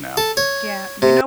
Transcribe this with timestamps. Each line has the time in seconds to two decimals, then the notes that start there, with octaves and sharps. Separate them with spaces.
0.17 A4
0.37 C#5
1.02 C3